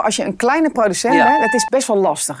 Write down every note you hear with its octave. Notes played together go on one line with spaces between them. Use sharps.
A5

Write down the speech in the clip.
als je een kleine producent Ja. bent, het is best wel lastig.